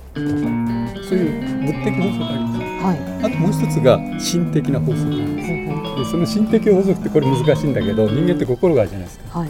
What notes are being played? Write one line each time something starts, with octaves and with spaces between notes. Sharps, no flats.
D3
A#2
G3
G3
A3
C#2 A#3
C4
C#2
C#4
C3 C4
C#4
A#2 F4
E4
A#2
F#3 D4
D#4
F#2 C#4
F#2
C4
B3
D#3 C4
G2 B3
G2
E3
D#2
D#2
D3
F#4
G#2 F4
G4
G#2 F#4
E3 A4
C#5
A2 D5
A2
F3
G#2
G#2
A#4
D#3 B4
C5
D2 C#5
A3 C5
D3 C#5